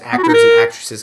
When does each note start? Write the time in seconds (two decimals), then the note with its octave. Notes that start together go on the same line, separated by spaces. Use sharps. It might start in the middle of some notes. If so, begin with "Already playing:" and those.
0.13 B3
0.18 F#4
0.23 E4
0.28 D#4
0.34 A#4